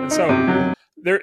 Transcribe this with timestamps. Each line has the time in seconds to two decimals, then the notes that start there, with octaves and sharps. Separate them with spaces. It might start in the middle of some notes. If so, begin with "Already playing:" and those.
Already playing: C4
0.11 D#4
0.29 C3
0.48 F#3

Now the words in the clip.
And so there,